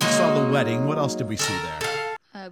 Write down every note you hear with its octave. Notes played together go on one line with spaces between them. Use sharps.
F#3 G#3 A#3 D#4
A4 A#4 A#5
A4 F5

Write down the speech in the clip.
we saw the wedding. What else did we see there? Uh,